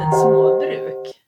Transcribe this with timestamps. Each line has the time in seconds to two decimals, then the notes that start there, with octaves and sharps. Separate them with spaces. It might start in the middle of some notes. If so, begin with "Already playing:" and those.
Already playing: D#3
0.12 G4 C5 D#5 F#5